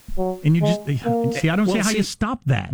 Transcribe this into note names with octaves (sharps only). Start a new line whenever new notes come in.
F#3
G#3
A#3